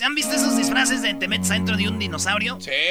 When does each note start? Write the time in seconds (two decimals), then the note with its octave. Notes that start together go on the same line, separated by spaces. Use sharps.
0.20 A#3 C#4 D#5
1.27 F#2